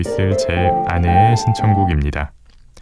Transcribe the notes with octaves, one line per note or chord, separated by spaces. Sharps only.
D2 D3 F3 A3 A#4 D5
C5 E5
D2 D3 F3 A3 E5 G5
F5
D2 D3 A3 E5 G5
F5 A5
D2 D3 A3 E5 G5